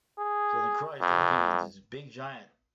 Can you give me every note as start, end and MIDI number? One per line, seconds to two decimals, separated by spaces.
0.18 0.85 68
1.01 1.61 41